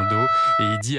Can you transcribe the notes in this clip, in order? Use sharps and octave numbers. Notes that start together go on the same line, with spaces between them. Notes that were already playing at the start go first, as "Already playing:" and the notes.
Already playing: E5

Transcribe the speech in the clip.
le dos et il dit